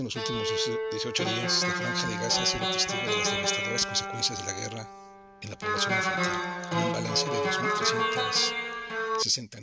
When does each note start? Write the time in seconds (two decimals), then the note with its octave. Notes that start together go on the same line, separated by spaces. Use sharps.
0.16 A3
1.19 F3
1.25 F#3
1.43 F3
1.61 F3
1.79 F3
2.29 G3
2.34 F#3
2.61 F#3
2.89 G3
3.07 G#3
3.25 G3
3.43 G3
5.62 G#3
5.75 G3
5.89 F#3
6.03 F#3
6.17 F3
6.71 E3
7.07 C#3
7.26 C#3
7.44 F#3
7.63 G#3
7.80 A3
7.99 A#3
8.16 B3
8.35 A#3
8.90 A3